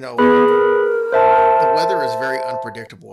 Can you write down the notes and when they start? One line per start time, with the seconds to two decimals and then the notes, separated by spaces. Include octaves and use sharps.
0.18 B3 G#4 B4 B5
0.49 A#4
1.12 C5 E5 A5